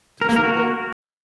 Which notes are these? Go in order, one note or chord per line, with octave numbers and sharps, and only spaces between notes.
A#4
A#3
A#4
F#4